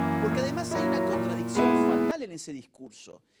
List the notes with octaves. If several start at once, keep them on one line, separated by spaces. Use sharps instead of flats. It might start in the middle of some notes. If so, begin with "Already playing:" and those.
Already playing: F#2 E3 A#3
A#2
F#3 A#3 E4
A#2
G#3 B3 E4